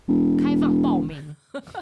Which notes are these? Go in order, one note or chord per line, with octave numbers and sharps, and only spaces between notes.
E1